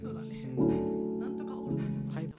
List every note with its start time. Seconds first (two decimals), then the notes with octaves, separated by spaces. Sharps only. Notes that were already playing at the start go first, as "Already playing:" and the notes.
Already playing: C#3 E3 A3
0.57 D3 F#3 A3 C#4 E4
1.66 C#3 E3 G#3